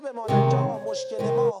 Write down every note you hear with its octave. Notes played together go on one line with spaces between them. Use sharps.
G#4
C3 D#3 G#3 A#4
C#5
C#5
C#5
C5
C3 D#3 G#3 A#4